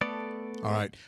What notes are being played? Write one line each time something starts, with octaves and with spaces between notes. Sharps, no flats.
A3 B3 A4 D5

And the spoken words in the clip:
all right.